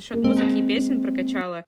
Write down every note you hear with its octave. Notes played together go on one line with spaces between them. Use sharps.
A#3
G#3 C4